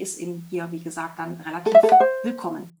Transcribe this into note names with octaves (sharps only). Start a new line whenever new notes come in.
A4
E5
A4
F#5
C5